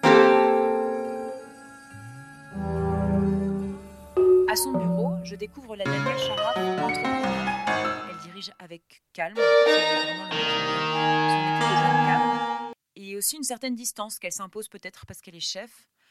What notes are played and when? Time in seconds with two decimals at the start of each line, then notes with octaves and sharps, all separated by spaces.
0.03 A#3 C4 G4 A4
2.53 E2 G3
4.17 F#4
4.48 A#5
4.74 F3
5.85 C#3
6.06 C5
6.22 F#7
6.38 D#5
6.56 F#3
6.78 D3
6.89 C#7
7.04 C4
7.23 C2
7.47 G#5
7.67 G#1
7.85 E6
9.37 A#4 D5
9.68 D#4 A#5
10.32 C2 D#3 A#3
10.92 D#4 G#5
11.61 A#3 B3